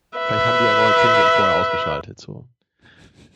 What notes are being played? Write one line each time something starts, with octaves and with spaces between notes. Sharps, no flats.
B4 E5